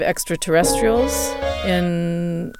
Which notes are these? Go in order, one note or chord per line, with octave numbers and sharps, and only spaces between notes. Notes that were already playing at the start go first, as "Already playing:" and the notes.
D1 C#3 A#4 C5 G#5
C#2 C#4 B4 D5
D2 C#5 D#5 F5